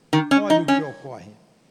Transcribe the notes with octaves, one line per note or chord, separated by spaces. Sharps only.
D#3
C#4
D#4
C#4